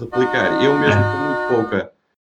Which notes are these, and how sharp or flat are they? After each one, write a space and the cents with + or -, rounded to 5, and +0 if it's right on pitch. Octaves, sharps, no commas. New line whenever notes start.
D#4 -35 F#4 -35 D#5 -40